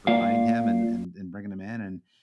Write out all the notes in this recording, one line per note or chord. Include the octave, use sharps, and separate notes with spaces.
A#3 F4 D5 F5